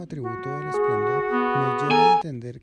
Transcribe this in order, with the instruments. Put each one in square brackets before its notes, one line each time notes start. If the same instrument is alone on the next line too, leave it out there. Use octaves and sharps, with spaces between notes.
[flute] F#4
[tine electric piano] G#4
[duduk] B3
[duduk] A4 [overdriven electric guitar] G#5 [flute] A#5